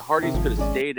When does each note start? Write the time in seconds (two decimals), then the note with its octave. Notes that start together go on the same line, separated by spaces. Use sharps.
0.18 C3 D#3
0.34 G#1 F3
0.57 G#3 C#4 D5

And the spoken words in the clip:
Hardy's could have stayed